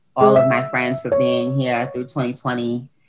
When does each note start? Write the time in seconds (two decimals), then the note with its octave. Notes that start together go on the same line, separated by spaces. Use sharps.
0.21 G#3
0.36 E5
1.12 C#5